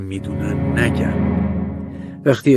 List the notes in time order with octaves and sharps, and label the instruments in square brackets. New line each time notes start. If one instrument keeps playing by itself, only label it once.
[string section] E2 G#2 C#3 F#3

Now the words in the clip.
می‌دونن نگن. وقتی